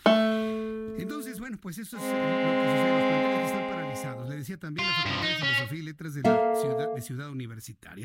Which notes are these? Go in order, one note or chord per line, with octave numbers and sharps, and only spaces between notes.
A3
G#3 C4
F4
G2 F3
D#4
C#4
A#3 A4 E5 F5